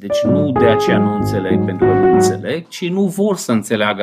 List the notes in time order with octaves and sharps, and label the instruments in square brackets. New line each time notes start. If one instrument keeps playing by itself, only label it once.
[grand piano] D5
G#2 F#3 D5
G#1 G#4
G#2 F#3
G#1
G#2 F#3
G#1 F#4
F#4
G#2 F#3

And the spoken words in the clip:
Deci nu de aceea nu înțeleg pentru că nu înțeleg, ci nu vor să înțeleagă